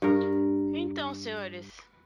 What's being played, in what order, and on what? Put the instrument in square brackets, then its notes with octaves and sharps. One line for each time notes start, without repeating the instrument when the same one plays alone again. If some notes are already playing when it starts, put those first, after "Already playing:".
[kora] G2 A#4